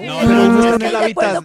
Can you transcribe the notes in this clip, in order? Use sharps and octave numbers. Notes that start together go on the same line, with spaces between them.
A#3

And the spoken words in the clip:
que No, pero uno está en no el estoy de acuerdo hábitat.